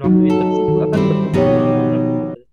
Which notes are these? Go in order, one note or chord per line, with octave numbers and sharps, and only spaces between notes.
F#3 D#4 F#4
A4
D#3
G3 C4 E4
B2 F3 D#4 G4 C#5 F#5